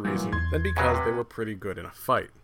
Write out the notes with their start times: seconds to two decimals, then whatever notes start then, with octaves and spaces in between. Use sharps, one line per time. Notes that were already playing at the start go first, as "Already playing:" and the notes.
0.04 A#2 E3 F#3 G3
0.33 E2 C6 G#6
0.77 F#2 C#3 F#3 G4 B4 F#5
0.94 C3